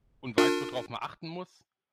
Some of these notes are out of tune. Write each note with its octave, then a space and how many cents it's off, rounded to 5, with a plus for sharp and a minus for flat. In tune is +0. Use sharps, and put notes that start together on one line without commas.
D4 +0 F4 +35 A#4 -25